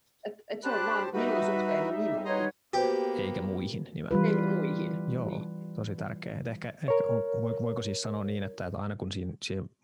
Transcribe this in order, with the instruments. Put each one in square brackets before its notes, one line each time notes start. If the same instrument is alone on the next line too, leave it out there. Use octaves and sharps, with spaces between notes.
[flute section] D4 B5 F#6 [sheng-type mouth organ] G4 C5 A5
[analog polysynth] G3 D#4 [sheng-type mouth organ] F#4 B4 [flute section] E5
[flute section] B4 C#5 F#5 [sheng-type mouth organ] D#5 A#5 C6
[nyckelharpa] A#3 B3 [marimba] F#4 B4 C5 [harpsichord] G4
[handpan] E3 G3 F4 B4
[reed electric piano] A#4 C#5